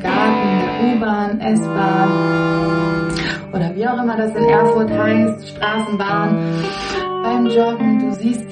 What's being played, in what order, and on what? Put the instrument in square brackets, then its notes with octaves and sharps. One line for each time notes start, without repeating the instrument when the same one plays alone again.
[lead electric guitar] A3 D4 [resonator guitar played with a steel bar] B3 [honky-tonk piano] C4
[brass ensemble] E3 G3 F4
D#3 A#4
A2 D4 D#5
[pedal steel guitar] C6
E3
G4
F#4
A#4
C4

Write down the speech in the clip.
Garten, der U-Bahn, S-Bahn oder wie auch immer das in Erfurt heißt, Straßenbahn, beim Joggen. Du siehst